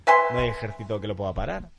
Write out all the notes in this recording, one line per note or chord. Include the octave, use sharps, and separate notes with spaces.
B4 E5 G#5 C6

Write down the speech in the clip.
no hay ejército que lo pueda parar.